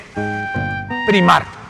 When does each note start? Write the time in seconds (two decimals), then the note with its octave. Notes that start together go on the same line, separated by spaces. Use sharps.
0.17 G#2 G#3 G5
0.55 G1 A#2 C5
0.90 B3 A#5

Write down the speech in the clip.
primar.